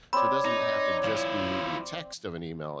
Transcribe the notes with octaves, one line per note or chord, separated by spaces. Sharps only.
C4 C#5 D5 B5
D#4
F3 E4